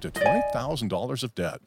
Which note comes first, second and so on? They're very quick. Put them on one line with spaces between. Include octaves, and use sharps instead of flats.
D#5 D5 G#5